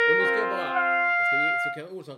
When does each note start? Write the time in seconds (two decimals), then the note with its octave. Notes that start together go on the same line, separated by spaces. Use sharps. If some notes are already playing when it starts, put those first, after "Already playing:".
Already playing: A#4
0.20 C4 F4
0.75 F5